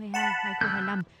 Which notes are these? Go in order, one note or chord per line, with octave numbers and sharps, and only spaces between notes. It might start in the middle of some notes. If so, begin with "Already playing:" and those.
F#5 A5 B5
E6 F#6 G6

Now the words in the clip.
2022-2025